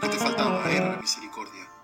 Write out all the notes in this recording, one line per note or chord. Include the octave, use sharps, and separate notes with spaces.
G#3
A#3
G#3
F#3
E3
F#3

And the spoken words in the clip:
que te faltaba era la misericordia.